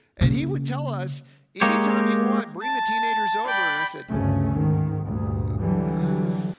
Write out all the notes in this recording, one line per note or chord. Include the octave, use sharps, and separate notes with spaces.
C#3 A#3
G#3 A#3 G4 C#5
A5
D5 G5 B5
G1 D2 G2 C#3 A3 C#4
G#2 D#3
D2 G2 A#2
D3 E3 F#3 G3